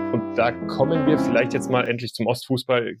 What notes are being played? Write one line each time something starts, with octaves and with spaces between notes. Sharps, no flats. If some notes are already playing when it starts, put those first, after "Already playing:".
Already playing: G2 E4
G3
F2
E3 G#3
E2 C#4
C4
C#3 F3 G#3 E4
C#4
A#2
G3